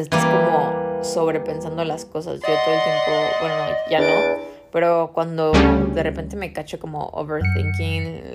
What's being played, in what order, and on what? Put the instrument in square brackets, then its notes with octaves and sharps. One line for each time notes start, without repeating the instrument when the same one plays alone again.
[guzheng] E3 G3 A#3
[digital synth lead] D5 [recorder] D#5 [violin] F#5 C6
[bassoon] E2 [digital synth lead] D4 [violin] A6 D7
[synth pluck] D2 C#3 G3 C#4
[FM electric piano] F#2 C#7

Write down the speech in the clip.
estés como sobrepensando las cosas. Yo todo el tiempo, bueno, no, ya no. Pero cuando de repente me cacho como overthinking